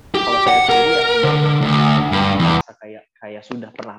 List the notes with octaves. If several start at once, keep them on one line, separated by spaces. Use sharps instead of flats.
G4
F#5
A#4
D3
D2
G2
E2